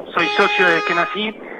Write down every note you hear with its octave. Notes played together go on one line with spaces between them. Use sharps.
G#4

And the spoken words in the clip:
soy socio desde que nací